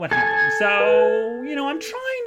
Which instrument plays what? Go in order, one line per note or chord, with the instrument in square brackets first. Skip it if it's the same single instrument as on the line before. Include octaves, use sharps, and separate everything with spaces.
[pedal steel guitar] A4 G#5
[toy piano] B4